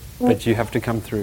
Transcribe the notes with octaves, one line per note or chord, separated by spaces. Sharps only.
B3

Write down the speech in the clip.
but you have to come through.